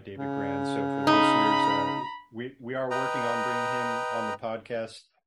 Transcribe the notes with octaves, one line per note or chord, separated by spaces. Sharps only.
C#3
D#4 A#5 B5
B4 D#5 G5 A#5